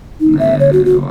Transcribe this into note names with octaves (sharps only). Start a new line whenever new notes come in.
D#4
E5
C#5
F#4
F#4